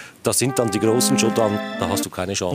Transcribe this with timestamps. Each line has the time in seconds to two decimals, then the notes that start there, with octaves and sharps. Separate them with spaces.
0.48 G4
0.84 G#3 C4
1.25 E5 A6
1.68 A#3 D4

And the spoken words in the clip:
da sind dann die Großen schon dann, da hast du keine Chance.